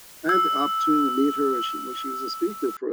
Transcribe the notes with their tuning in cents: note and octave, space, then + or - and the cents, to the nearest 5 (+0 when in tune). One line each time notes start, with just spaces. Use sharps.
E6 -5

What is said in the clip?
I had the opportunity to meet her when she when she was a speaker for